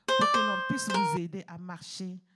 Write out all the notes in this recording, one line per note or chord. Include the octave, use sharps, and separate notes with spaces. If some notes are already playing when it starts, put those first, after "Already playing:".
C5
D5
C5
C5
A#4